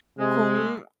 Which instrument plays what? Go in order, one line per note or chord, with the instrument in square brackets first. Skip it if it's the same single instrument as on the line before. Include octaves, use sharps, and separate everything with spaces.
[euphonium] C3 [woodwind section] G#3